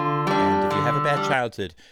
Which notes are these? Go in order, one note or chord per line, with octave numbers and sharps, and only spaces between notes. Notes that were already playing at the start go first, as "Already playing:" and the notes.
Already playing: D3 F4
G3 D4
D3
G3 D4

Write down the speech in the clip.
And if you have a bad childhood,